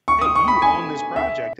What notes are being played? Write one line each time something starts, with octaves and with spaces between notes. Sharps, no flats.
C#6
D#6
C#6
B5
G#5
E5